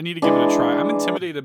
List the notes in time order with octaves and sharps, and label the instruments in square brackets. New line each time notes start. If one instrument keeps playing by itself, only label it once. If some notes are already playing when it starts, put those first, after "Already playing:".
[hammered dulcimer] E3 G#3 D4